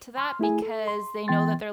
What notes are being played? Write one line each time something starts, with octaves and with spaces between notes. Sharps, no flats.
C6 F6
A3 E4 G#4 G#5
A4
C6
E3 B3 G5 C6 A6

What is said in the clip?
to that because they know that their